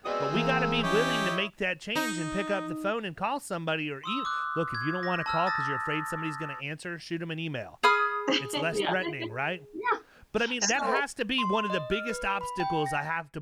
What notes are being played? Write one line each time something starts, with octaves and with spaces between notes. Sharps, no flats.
G#3 C4 F#4 B4 D5 D#5 E6
E3 A#3
C#4 E4 G4 C#5 D#5
D#4
C6 D#6 E6
D6 F#6
G#6
A#6
A5 E6 F6
D#6 A6 A#6
G#4 B5 D#6 F6
C6
D#5
F6
B4
B5
G5
A#6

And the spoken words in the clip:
but we got to be willing to make that change and pick up the phone and call somebody. Or e- look, if you don't want to call because you're afraid somebody's going to answer, shoot them an email. It's less yeah. threatening, right? Yeah. But I mean, that has to be one of the biggest obstacles I have to